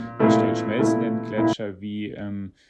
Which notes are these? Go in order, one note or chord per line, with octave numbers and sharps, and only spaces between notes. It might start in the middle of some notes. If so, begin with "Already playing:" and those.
Already playing: A#2
A#2 A3 E4
A#2 A3 E4
A#2 E4